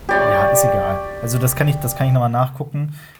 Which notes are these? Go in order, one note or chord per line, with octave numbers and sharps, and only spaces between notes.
G4 D5 C#6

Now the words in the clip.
ja, ist egal. Also das kann ich, das kann ich nochmal nachgucken.